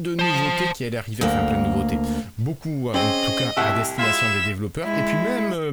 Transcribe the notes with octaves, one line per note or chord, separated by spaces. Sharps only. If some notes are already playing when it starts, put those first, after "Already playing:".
C5 A5
D2 A#3
C4 C#4 G#4 C5 D#5
C2 A2 G4 E5 F#5 G5
G#3 E4 F4 E5 E7
G#3 E4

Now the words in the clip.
de nouveautés qui allaient arriver, enfin plein de nouveautés. Beaucoup, en tout cas, à destination des développeurs, et puis même euh,